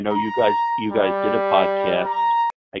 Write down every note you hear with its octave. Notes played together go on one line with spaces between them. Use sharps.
A#5
G3
A#5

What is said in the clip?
know you guys you guys did a podcast. I